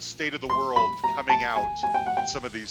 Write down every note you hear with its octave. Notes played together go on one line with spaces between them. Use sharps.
C6
B5
A#5
A5
G#5
G#5
G5
F#5
G5